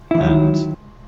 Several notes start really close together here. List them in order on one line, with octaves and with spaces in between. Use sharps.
E4 E3 D#3 F#3